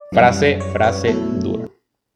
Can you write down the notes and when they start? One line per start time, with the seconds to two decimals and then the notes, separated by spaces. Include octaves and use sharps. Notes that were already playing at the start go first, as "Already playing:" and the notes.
Already playing: D5
0.12 F#2 E3 G3 C#4 E4
0.60 C#5
0.83 B4
1.07 B2 F#3 A3 E4 A4